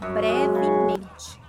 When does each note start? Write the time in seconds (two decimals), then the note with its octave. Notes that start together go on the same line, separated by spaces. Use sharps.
0.02 F#2
0.28 G#3
0.55 C#3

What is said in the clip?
brevemente.